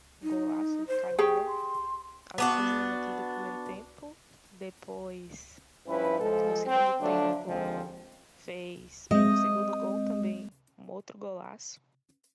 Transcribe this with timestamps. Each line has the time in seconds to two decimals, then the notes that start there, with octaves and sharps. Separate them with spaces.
0.23 D#4
0.88 C5
1.19 G4 G#4 G5 C#6
1.47 C6
2.38 B3 D4 F#4
5.87 G2 F3 C#4 E4 B4
6.20 F3 G#3 A4
6.66 C4
7.01 D3 F3 F#3 A3 D4
7.48 D#2 D3 F3 G#3 C4
9.11 G#3 C4 D#5